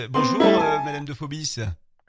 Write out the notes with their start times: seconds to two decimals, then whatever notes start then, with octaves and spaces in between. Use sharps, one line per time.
0.14 B3 C4 C6
0.40 G3 A3 E4
0.56 G#5 A5